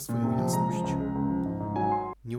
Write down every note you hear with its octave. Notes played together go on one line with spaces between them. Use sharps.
A#2
C3
F3
G#3 A#5
F3
C#2
G#3
C#2
F3
G#2
G#2
F#3 G#5
C6